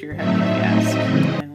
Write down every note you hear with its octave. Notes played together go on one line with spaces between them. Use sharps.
A2 F#3 A3 C4 D#4 E5
D#5
C#3 E3 G#3 C4